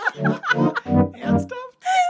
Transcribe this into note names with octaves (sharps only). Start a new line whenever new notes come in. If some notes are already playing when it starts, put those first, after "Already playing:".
D3 F#3 A3
D3 F3 A#3 D#4
F#2 D#3 G3 B3
F#2 D#3 G3 A#3